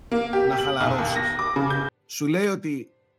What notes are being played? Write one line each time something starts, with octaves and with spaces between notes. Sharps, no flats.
A#3
G4
F#7
B1
D#2
A#6
D6
C#3
G6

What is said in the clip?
να χαλαρώσεις. Σου λέει ότι